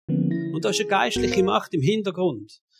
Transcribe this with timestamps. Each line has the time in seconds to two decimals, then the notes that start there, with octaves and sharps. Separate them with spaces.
0.09 D3 F3 A#3 B3 C#4
0.31 E4 A#6
0.69 G#4
1.16 A1 G2 B3 F#4 A#4 G6
1.31 A#4 C5 F5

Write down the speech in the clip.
Und da ist eine geistliche Macht im Hintergrund,